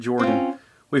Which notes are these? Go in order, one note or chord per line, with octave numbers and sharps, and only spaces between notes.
C4 C#4 F4